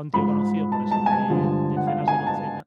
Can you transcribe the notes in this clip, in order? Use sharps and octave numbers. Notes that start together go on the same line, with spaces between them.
G#2 F3 B5
A5
A5
G#5
A5
G2 D3 F3
F#5
F5
G#5
A5